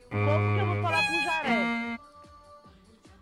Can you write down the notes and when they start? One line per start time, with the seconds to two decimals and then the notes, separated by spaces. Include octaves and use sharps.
0.11 G#2
0.92 G#5
1.43 A#3